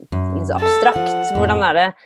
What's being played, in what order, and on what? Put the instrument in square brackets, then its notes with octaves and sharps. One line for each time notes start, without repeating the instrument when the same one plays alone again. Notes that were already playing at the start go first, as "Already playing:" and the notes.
[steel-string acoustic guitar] F#2
[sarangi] A4
[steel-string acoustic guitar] F3 [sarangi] F#5
[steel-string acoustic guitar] F2 A2